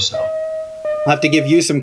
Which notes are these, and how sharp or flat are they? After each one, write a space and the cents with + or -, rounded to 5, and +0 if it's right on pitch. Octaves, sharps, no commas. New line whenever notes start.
D#5 +35
D#5 -40